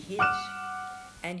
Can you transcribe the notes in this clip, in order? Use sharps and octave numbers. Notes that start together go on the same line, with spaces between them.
F#5 D6 F6 F#6 E7